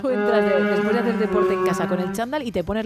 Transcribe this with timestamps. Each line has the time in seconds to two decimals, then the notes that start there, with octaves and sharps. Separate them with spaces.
0.11 G#3
0.90 G3
1.29 F#3
1.67 G3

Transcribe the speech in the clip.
Tú entras de- después de hacer deporte en casa con el chándal y te pones